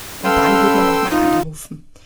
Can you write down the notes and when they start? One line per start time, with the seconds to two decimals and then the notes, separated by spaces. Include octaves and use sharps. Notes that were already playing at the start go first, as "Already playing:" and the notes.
0.24 C#4 A4 B4 F5 G5 C6 E6
1.11 D#4 F4